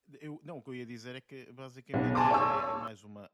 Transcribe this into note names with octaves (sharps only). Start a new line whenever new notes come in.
B1 B3
G#5 A5 C6 D6
C#5 C#6 E6